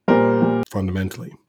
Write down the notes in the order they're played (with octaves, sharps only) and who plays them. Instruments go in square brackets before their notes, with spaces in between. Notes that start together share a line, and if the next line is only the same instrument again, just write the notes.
[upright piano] A#2 G3 A#4 C5
A#2 G3